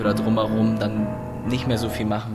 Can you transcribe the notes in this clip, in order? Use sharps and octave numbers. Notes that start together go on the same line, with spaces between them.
A1 A2 E3 C5
A1 A2 E3
F#1 E2 B2 D#5
F#1 E2 B2
F#5
E5
D#5
B2 C5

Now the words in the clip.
oder drumherum dann nicht mehr so viel machen,